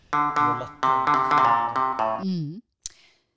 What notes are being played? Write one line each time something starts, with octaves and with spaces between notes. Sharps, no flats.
D3
D3
C3
D3
C3
D3
C3
A#2
C3
A2